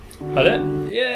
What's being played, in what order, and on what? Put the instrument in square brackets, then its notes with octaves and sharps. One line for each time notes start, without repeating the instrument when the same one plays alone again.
[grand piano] D3 [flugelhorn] F#4
[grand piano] G3 D4
D3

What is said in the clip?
¿Vale? Y,